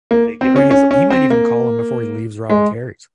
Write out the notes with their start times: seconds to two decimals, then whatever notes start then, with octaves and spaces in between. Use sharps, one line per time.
0.11 A#3
0.41 C4
0.56 C#4
0.71 C#4
0.91 C#4
1.10 C4
1.30 A#3
2.50 G#3